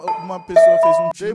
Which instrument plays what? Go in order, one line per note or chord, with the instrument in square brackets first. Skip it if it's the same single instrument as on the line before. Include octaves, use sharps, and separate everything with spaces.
[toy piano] A5
E5
B5